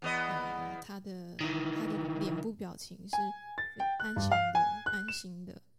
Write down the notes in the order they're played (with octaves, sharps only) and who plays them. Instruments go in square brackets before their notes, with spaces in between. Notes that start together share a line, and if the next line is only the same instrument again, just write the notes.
[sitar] E2 B3 D#5
[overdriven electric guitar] D#3 E3
[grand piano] G#5
A6
G5
F#6
G2
F5
G#5
F#6
E7